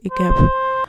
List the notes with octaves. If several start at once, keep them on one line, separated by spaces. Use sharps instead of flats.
C5